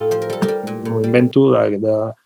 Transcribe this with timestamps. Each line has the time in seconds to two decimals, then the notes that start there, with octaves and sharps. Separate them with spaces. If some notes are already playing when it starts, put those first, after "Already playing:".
Already playing: A2 D#4 F4 G4 A4
0.11 F3 C5
0.22 A#4
0.30 G3 A4
0.42 G4 A#4
0.48 G3
0.67 A#2
0.85 A2
1.04 G3